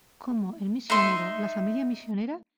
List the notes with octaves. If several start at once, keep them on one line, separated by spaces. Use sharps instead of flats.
D#4 E5 C6